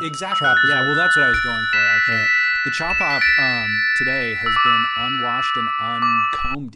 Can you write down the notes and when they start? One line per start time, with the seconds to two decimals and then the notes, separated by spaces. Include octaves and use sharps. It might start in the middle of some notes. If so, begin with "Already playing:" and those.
Already playing: E6
0.32 E6
0.44 F#6
0.57 A6
1.34 A6 D7
1.73 B6 E7
2.12 B6 E7
2.90 E7
3.00 D7
3.10 B6
3.21 A6 D7
4.46 E6
4.56 D6
4.66 E6
6.02 D6